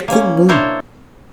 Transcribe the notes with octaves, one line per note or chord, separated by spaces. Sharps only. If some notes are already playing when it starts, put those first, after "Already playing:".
A#3 C#4
D4 E4 A#4 C5 C#5